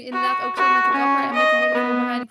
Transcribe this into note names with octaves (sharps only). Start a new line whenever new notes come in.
F#4
F#4
C#4
D#5
B3